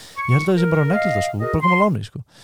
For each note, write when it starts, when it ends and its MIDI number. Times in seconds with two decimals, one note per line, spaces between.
0.17 0.45 85
0.57 0.91 70
0.93 1.29 75
0.93 1.29 77
1.40 1.54 66
1.40 1.54 68
1.40 1.54 70
1.40 1.54 75
1.61 1.83 84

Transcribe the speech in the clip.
ég held að þið sem bara neglir það sko, bara koma að láni sko.